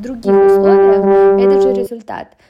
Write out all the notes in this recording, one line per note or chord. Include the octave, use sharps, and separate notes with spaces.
G3
G3
G3
G3